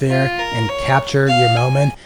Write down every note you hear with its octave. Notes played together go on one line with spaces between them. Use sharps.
F4
A#4
C#5
F5
G#5